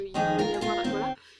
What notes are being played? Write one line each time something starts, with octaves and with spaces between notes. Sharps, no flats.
F2 D#3 D#4 G#4
F4 A#4
G#4
F4 A#4
D#2 D#3 C4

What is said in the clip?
qu'il pourrait y avoir. Voilà.